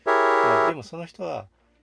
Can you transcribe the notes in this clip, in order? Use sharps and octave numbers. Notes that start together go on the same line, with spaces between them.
E4 G4 G#4 A#4 C#5 E5